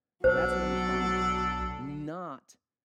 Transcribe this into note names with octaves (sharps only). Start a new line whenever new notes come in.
B1 F#3 D4 A4 C5